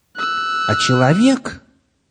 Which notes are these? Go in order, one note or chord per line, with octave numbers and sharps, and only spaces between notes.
E6 F#6